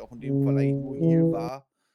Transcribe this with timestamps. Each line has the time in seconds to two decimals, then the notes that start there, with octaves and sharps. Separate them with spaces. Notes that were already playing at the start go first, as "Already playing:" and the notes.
0.22 C#3
0.99 E3